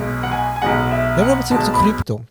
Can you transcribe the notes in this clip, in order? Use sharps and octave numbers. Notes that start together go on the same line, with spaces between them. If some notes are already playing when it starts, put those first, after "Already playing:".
Already playing: B1 B2 G#3
F#5
G#5
G#5
B1 B2 G#3 F#5
E5
F#5
B1 B2 G#3 A5
B5